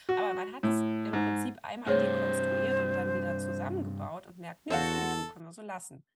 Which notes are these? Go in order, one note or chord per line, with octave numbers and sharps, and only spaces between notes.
F#4
A2
G#2
G2 C3 A3 G#4 C5 C#5
E2 F#4 A4 C5 C#5 E5 F5